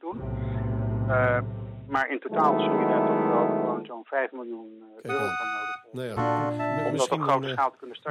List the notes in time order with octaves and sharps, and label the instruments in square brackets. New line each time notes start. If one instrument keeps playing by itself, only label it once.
[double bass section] B1 A2 C3
[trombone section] D#3 F#3 G#3 A3 B3 E4
[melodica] F#5 D#6
[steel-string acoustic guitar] A#2 D4 [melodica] F4 F#4 A4
[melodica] E5 A5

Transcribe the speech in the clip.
doen. Maar in totaal zul je daar toch wel gewoon zo'n 5 miljoen eh, euro voor nodig hebben. Nou ja, om dat op grote eh, schaal te kunnen starten.